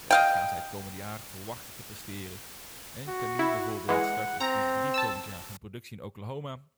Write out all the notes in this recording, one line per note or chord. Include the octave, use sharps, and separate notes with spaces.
D#5 F5 G5
F#4
E4
E3 G#3 F#5
C4 A#5
A5 E6